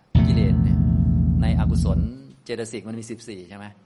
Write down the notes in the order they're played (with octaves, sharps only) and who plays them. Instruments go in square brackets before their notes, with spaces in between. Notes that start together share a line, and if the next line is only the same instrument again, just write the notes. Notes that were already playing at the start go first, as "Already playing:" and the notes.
[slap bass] A#1 E2 C3 A3